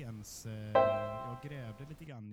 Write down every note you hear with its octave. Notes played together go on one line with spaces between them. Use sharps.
C5 E5 G5